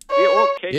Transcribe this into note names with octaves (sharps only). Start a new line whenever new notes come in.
C#5